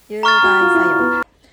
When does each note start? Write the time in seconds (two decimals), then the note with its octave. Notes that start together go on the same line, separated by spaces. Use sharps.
0.23 A#5 C#6 F6 A6
0.43 F#4
0.61 F4
0.74 E4
0.87 E4
0.99 B3